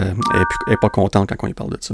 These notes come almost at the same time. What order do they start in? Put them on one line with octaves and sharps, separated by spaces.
D6 A#5 G6 F#6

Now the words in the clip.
elle n'est pas contente quand on lui parle de ça.